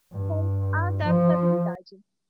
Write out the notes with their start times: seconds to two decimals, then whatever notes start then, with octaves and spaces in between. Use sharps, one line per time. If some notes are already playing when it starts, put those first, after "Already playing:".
0.12 G2
1.05 F3